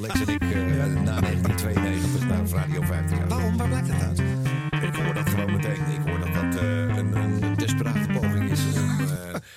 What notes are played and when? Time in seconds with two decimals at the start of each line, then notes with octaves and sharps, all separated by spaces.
0.14 F2 C4
0.28 D4
0.41 F2 C4
0.55 C4
0.69 D3
0.95 F2
1.22 F2
1.49 F2
1.76 F2 D4
2.03 C3
2.21 B3
2.30 F2 G#3
2.56 D3 D#3
2.71 D#3
2.82 F2 F3
2.94 D#3
3.11 F2
3.38 F2 F3
3.59 D#3
3.65 C3 F3
3.92 F2 D#3
4.18 C3 G3
4.45 D3 D#3
4.73 D3 D#3
4.84 F3
4.94 D#3
5.00 D3 F3
5.16 D#3
5.26 G2 F3
5.37 D#3
5.48 D3 F3
5.59 D#3
5.80 D3
6.07 F2 D#3
6.25 D#3
6.34 F2
6.43 C4
6.61 G#2 B3
6.89 G#2
7.15 G#2 C4
7.41 G#2 D4
7.58 D4
7.68 D3 C4
7.86 B3
7.95 G2 G#3
8.09 G3
8.23 G2 G#3
8.41 C4
8.50 D3 D4
8.59 C4
8.76 D3 B3
8.99 C4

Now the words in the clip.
Lex en ik, eh, Ja. na 1992 naar Radio 538. Waarom? Waar blijkt dat uit? Ik hoor dat gewoon meteen. Ik hoor dat dat eh, een, een desperate poging is om, eh,